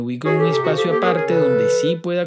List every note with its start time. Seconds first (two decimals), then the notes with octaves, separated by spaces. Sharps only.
0.25 C#4 F#4 G#4
0.37 G4 A4
0.44 C3
0.51 G4 A4
0.64 F3 F#4 G#4
0.76 G4 A4
0.83 A#3
0.89 G4 A4
1.02 C#4 G#4 A#4
1.14 G#4 A#4
1.21 C#3
1.27 A4 B4
1.40 F3